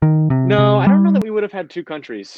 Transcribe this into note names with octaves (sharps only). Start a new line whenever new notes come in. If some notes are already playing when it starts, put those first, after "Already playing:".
D#3
C3
C3
G3